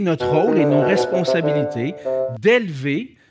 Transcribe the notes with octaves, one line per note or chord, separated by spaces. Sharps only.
B2
D#3
D3
C3
B2
G#2
B2
C3
C3
D3
C3